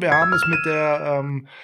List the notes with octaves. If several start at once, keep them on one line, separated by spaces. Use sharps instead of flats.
G#6
E6
F6
E7
D#7